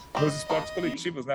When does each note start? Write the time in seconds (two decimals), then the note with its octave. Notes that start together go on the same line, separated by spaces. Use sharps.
0.15 G3 C4 G4 D#5
0.49 D#3 G3 A#3 D4 D#5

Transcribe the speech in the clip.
nos esportes coletivos, né?